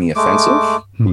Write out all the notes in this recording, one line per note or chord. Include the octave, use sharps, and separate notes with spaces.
G#3 A3 D6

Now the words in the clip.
the offensive, who mm-hmm.